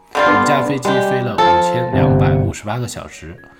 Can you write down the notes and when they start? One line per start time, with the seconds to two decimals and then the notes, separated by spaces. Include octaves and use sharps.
0.15 D3 G3 F4
0.26 B3 D4
0.85 G3 G#3 G4
1.38 F3 F4 A4
1.93 G1 C3